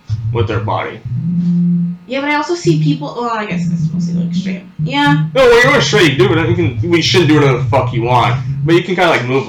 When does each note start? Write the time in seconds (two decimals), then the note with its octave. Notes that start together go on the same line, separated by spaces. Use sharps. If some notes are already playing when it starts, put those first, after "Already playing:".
0.09 A2
0.24 A#2
0.37 G#2
0.53 A2
1.05 B2
1.17 E3
1.27 F3
1.38 F3
2.65 D#3
3.51 F3
3.65 E3
3.79 D#3
3.93 F3
4.14 F3
4.35 F#3
4.79 D#3
5.06 D#3
5.64 D3
5.78 C#3
5.92 D#3
6.06 D3
6.17 C3
6.28 B2
6.38 A#2
6.48 A2
6.63 A2
6.77 A2
7.05 B2
7.19 C3
7.34 C#3
7.45 C#3
7.56 C3
7.67 A2
7.77 A#2
7.91 C3
8.05 B2
8.19 B2
8.33 C3
8.47 C#3
8.63 D3